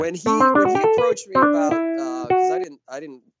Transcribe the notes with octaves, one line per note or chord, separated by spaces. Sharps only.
A3
C4
D4
F#4
G4
A4
B4
C4
D4
E4
F#4